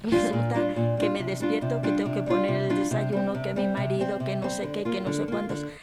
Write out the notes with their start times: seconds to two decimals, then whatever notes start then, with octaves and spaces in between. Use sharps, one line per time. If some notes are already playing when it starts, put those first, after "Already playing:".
0.12 G3 D4 F4
0.33 A#2
0.55 G3 D4 F4
0.76 A#2
0.97 G3 D4 F4
1.19 C3
1.40 G3 D4 F4
1.62 C3
1.83 G3 D4 F4
2.06 C3
2.26 G3 D4 F4
2.48 C3
2.70 G3 D4 F4
2.91 C3
3.12 G3 C4
3.35 C3
3.56 G3 C4
3.77 C3
3.99 G3 C4
4.20 C3
4.42 G3 C4
4.63 D3
4.85 A#3 F4
5.06 D3
5.28 A#3 F4
5.49 D3